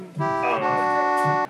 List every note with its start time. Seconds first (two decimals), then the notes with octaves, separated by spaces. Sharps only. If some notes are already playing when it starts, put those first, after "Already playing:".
0.19 E4 G4
0.60 D4 F#4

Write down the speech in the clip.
Um,